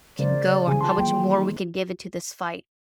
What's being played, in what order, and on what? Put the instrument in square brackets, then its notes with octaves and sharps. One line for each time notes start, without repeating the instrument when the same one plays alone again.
[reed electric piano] C#3 [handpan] G#3 A#4 C5 [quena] D5
[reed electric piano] C#3 G3 [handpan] E3 G#4 [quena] G#5
[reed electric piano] F4 C6 [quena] A5
[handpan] D#3 F#3 A#3 [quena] G5
[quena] D#4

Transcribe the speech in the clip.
can go or how much more we can give into this fight.